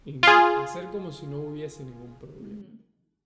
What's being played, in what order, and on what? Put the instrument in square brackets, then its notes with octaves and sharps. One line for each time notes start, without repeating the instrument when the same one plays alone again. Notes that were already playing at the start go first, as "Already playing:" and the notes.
[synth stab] F4 G#4